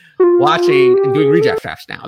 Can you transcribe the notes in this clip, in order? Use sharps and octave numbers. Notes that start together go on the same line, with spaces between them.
F#4
F4
F#4
G4
G#4
A4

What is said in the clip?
watching and doing redraft drafts now.